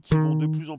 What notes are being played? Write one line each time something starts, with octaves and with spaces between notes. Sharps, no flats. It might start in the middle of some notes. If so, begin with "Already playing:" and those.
D#3